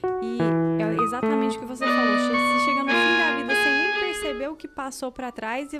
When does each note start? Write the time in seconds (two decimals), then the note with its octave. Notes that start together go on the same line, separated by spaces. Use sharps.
0.04 F#4
0.40 E3
0.99 D#6
1.23 A3
1.82 B3 D5 D#5
2.34 C#6
2.88 A#3 F4 G#5
3.49 G#4 G#5
3.93 G#4